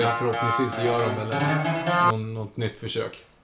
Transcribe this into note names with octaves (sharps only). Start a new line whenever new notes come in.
A#2
A#2
A2
A#2
B2
C#3
D3
D#3
E3
E3
F3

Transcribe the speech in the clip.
jag förhoppningsvis så gör de väl en, någon, något nytt försök.